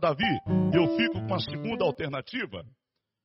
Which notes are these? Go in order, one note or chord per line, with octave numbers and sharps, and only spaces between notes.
G5
G#2 D#3 F#3
E4 D5 E5
A2
D3
B3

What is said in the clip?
Davi e eu fico com a segunda alternativa,